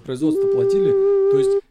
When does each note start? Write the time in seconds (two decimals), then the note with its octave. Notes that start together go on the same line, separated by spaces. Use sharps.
0.21 D#4
0.35 G4